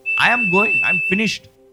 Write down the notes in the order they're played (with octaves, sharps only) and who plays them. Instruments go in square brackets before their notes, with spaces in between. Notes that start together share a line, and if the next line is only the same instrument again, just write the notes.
[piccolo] E7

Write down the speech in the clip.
I'm going I'm finished